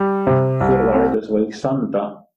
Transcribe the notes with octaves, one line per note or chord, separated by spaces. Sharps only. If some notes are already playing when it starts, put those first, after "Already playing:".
Already playing: G3
C3
C2
C4